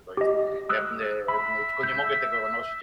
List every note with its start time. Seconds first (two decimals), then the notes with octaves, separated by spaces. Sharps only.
0.17 G4 D#5
0.69 D#6 E6 F#6
1.28 E5 B5
1.83 G6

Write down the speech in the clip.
to jest, tylko nie mogę tego nosić